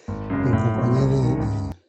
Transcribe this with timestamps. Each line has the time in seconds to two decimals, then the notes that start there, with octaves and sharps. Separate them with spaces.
0.08 G#1
0.30 F#2 C#3 G#3
0.53 A2
0.74 F#3 C4
0.96 C2
1.18 C3 D#3
1.40 C#2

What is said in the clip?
en compañía de